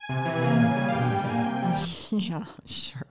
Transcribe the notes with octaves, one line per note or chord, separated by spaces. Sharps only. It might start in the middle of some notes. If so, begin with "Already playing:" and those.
Already playing: G#5
C3
E3
A#3
C#3
G3
F5
G2 G5
G3 G5
A#3 G#5
C3 G5
G3